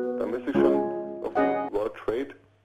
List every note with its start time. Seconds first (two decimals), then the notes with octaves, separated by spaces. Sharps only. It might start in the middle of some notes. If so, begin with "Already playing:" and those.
Already playing: B3 F#4
0.55 G#3 C#4 F4
1.35 C#4 G#4 D#5 F#5